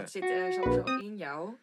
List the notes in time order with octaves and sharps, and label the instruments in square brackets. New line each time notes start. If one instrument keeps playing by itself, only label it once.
[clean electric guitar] F#4
[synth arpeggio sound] A#1 B4
[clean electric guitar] C4 [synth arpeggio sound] D#6